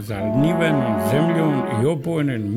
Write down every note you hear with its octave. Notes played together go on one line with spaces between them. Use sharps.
F#3 G#3 A3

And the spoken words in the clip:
zalnivenom zemljom i opojnim